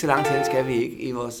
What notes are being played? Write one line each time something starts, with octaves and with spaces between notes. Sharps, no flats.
G4
F4 A4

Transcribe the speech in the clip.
Så langt hen skal vi ikke i vores...